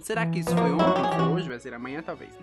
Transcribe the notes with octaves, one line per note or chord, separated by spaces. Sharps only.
E3
F3 B3
A#3
F#3 E4
F#4
G4
G#4
E3 G4
F#4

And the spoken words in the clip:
Será que isso foi ontem? Foi hoje? Vai ser amanhã, talvez?